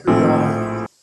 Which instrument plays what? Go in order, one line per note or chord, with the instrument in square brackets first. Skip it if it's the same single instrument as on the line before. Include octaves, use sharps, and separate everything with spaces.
[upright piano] A#1 A2 F3 C4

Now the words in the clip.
true God,